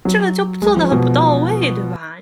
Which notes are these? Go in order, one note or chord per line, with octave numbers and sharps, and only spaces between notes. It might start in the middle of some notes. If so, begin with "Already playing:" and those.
F#3
G#3
F3
B2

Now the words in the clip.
这个就做的很不到位，对吧？